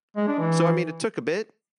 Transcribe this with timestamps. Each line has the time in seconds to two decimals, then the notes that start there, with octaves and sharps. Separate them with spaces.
0.16 G#3
0.28 D4
0.39 E3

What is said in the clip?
So, I mean, it took a bit